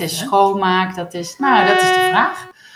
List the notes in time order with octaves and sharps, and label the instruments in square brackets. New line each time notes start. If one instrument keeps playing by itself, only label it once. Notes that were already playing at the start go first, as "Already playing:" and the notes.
[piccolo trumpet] F#4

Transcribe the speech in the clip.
dat is schoonmaak, dat is, nou, dat is de vraag.